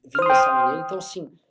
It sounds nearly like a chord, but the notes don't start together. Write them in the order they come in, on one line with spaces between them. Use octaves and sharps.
F6 C5 D#6 C6 G5